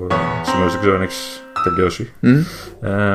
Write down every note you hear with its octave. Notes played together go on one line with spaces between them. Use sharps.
E2 B3 C#5 C#6
C4 A#5
D#6 E6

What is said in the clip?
σημεία, δεν ξέρω αν έχεις τελειώσει.